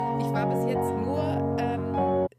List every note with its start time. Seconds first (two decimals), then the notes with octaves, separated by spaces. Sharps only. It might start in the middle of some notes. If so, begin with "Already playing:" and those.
Already playing: C#3 A#3 F#5 A#5
0.13 C#3
0.34 F#3 D#5 G#5
0.54 A#3
0.75 F#2 F#5 A#5
0.96 F#2
1.15 C#3 D#5 G#5
1.36 A#3
1.56 F#2
1.78 F#2
1.94 G#5
1.97 F#3 C#5 F#5